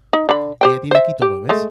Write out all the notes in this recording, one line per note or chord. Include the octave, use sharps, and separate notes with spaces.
D#4
D3 B5
G4 C5 G5
C5 E5
G4
G#3 A3